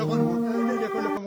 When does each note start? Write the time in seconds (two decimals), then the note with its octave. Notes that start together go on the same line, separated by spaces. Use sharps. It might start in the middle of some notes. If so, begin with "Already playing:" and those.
Already playing: D#3
0.08 A#3
0.54 G4
0.98 D4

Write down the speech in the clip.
غنمه ليكن لكم